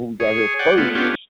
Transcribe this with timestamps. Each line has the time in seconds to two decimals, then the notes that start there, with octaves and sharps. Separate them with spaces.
0.20 G#4 C#5
0.59 D5 F#5 G5
0.78 A3 B3 F4
0.95 B3 C#4 D4 F4 G4